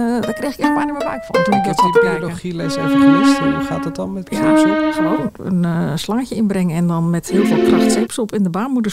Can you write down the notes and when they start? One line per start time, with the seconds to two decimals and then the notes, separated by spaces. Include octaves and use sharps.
0.23 D#5
0.64 D4
1.00 E5
1.34 C5
1.52 G5
1.78 B5
1.95 A#4
2.60 C#4
4.33 D#4
7.25 A3 C4 F4 F#4 A4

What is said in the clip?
daar kreeg ik echt bijna mijn buik van toen ik, Ik dat heb zat die te kijken. biologieles even gemist. Hoe gaat dat dan met Ja, zeepsop? gewoon een eh, slangetje inbrengen en dan met heel veel kracht zeepsop in de baarmoeder